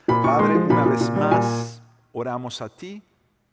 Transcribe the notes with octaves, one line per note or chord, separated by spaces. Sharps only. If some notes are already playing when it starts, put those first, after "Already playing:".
A#2 B5
A#2 C#6
G#3 C6
F3
A#2 B5
A#2
A#2
G3
A#2 G#5